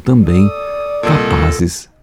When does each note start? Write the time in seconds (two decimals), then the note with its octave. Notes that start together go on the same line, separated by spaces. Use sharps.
0.23 A4 D5 D#6
1.03 C2 A#2 A4 A#4 D#5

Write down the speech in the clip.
também capazes